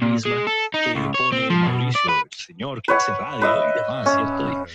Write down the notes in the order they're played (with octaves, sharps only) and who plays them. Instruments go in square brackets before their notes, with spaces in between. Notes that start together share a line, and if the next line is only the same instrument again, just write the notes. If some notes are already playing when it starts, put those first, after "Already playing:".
[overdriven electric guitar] A#2
G#3
A4
D#4
C#2
C#5
C4
F3
B2
D5
B4
[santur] B4 C#5 F#5
B4 D#5 E5
C#4